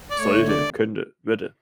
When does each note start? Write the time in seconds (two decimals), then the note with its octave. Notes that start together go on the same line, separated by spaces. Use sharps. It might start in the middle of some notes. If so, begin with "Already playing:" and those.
0.10 D5
0.18 A3 C#5
0.33 D3
0.48 D5